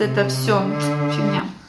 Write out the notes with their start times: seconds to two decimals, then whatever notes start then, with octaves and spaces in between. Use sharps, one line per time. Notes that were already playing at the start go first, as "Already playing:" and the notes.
Already playing: C3
0.63 D3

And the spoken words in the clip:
это все фигня.